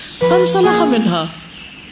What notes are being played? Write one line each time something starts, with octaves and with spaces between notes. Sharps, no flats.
F3 B4
A#3 F4 G#4